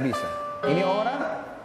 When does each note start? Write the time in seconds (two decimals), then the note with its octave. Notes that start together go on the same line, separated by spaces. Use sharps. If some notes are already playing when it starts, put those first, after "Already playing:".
0.12 D5
0.63 F3 C4 G#4 C#5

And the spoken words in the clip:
bisa. Ini orang